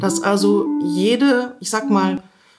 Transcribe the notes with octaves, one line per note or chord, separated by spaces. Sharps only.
D4
E4
D4
E4
D4
C#4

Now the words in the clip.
Dass also jede, ich sag mal,